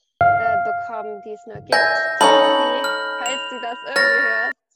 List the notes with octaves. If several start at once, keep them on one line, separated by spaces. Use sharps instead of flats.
F5
E5 G#5 G6 A#6
C#4 D#4 A4 B5 F#7
F6
F7
C#5 F6 A6 A#6